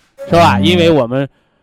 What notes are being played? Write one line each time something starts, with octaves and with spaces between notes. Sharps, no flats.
C#5
G2 D5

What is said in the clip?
是吧？因为我们